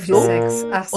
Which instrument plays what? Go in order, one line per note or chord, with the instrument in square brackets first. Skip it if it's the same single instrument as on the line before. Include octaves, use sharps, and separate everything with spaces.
[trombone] A#2 [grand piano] A#3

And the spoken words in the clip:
viel so. Sex. Ach so.